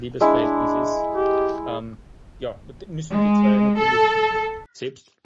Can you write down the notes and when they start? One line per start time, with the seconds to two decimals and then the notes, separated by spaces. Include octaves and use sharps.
0.21 G#3 D4 E4
1.14 G4
3.11 G#3
3.79 A4